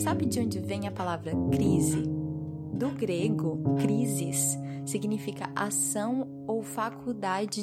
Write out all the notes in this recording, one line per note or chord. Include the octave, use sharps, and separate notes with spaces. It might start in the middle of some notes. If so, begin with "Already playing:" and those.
Already playing: G#2
F#2
G#2
G#2
F2
C#3
D#3
D#3
C#3
D#3
C#3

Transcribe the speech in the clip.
sabe de onde vem a palavra crise? Do grego, crisis significa ação ou faculdade